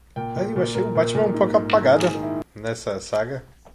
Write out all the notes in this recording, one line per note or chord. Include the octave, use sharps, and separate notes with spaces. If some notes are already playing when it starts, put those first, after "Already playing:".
A#2 G5
A#2
A#2
A#2 A#4
A#2
A#2
G#2
G#2
G#2
G#2 G#4
D#3
E4